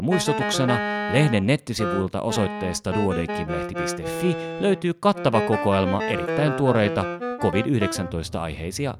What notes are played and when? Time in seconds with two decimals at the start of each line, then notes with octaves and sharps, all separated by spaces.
0.11 G#3
0.25 A3
0.40 G#3
0.53 F3
0.68 G#3
1.79 F3
2.28 A3
2.35 G#3
2.91 A3
3.10 B3
3.28 G#3
3.47 F3
3.75 F3
4.02 E3
5.15 F3
5.33 G#3
5.52 D4
5.71 D4
5.85 C4
5.99 A3
6.13 F3
6.27 E3
6.45 C3
6.64 C3
6.82 E3
7.01 F3
7.21 B3
7.39 D4
7.53 C4
7.81 E4
7.95 C4